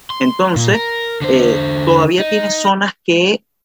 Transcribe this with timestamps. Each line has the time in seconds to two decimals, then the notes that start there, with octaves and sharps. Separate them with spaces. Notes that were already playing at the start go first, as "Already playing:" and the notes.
0.10 C6
0.56 A#2
0.74 A#4
1.22 D3 C5
2.19 D#4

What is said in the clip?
Entonces, eh, todavía tiene zonas que,